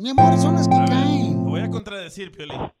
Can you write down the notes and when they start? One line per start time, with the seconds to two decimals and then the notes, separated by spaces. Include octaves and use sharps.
0.18 A2 F3 A3 C4 G5
0.71 G5